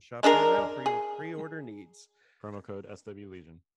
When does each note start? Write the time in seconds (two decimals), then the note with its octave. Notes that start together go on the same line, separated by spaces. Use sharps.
0.23 G#3 D4 G#4 A#4
0.86 G#4